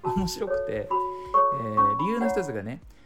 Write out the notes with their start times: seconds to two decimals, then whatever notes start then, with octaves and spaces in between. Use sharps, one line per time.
0.04 F#4 A5
0.47 A4 C#5
0.90 F#4 B5
1.34 A4 C#5 C#6
1.77 C#4 C#6
1.99 B5
2.21 E4 C#5 F#5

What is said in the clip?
面白くて、えー、理由の一つがね